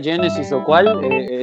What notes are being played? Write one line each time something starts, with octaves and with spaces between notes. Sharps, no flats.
G2 E5
G3
E4
G2
G2 E5
D5
G3 C5
A4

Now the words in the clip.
Genesis o cuál, eh,